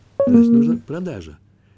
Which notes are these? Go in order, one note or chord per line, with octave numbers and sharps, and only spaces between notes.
C#5
B3
A#3